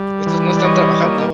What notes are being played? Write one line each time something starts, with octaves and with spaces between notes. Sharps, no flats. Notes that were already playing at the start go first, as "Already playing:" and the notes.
Already playing: G3
E3
D5
G3 C#5 D#5
A#3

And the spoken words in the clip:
Estos no están trabajando.